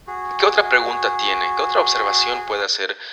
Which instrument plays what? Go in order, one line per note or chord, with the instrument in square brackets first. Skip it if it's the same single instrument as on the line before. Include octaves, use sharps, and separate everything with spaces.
[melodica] F#4 G#4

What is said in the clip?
¿Qué otra pregunta tiene? ¿Qué otra observación puede hacer